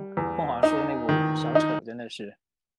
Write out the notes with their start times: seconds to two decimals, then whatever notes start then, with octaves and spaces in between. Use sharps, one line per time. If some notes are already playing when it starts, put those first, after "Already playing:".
Already playing: G3
0.17 E2
0.63 D#4
1.09 D#3
1.55 D#4